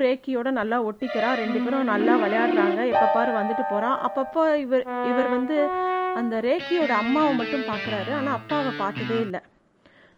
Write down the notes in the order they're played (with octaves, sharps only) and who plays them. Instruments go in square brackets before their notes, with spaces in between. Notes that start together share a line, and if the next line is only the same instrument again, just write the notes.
[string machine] D5 D#5 F5 B6
B3
D#4 F4 F#4
[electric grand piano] D5 D#5 G5 A5
[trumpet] B3
F#4
[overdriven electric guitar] C#4
A#3
D#3
A3
G3
A2
D3
B2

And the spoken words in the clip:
ரேக்கியோட நல்லா ஒட்டிக்கிறா. ரெண்டு பேரும் நல்லா விளையாடுறாங்க. எப்போ பாரு வந்துட்டு போறான் அப்பப்போ இவர் இவர் வந்து அந்த ரேக்கியோட அம்மாவை மட்டும் பார்க்கறாரு ஆனா அப்பாவை பார்த்ததே இல்லை.